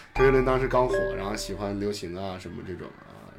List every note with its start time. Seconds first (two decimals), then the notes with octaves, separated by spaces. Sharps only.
0.16 D#1 G#5 A5 D6
0.90 G4 D5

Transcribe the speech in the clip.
周杰伦当时刚火，然后喜欢流行啊什么这种啊。